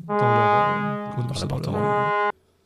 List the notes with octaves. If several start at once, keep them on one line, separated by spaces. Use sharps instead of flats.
G#3
G#3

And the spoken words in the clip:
dans leur euh, comment on appelle ça, dans l'appartement. leur, euh,